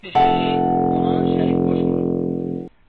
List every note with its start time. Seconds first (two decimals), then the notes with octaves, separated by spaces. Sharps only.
0.15 F1 A4 E5 F#5